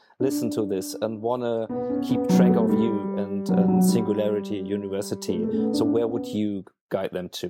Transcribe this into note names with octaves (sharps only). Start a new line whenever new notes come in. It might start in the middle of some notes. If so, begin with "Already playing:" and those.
D4
B3
C#4
B3
F#3
B3
A3
G3
F#3
F#3
G3
A3
A3
C#4
B3
D4
C#4
B3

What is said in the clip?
listen to this and want to keep track of you and, and Singularity University, so where would you guide them to?